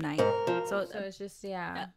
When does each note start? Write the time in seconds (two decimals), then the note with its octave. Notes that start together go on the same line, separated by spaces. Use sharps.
0.18 G#2 A#4
0.47 F3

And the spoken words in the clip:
night. So, So it's just yeah.